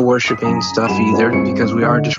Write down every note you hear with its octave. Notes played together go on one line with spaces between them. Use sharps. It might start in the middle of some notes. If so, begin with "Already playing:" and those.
D#6 B6
F#1 G#5 A#5 D#6
G2 F#4 G#5 B5 E7
A#3 B3 E4 F4 C#5 G#5
C#2 G2 C4 C#6 C#7
D3 D#4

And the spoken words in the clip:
worshiping stuff either, because we are just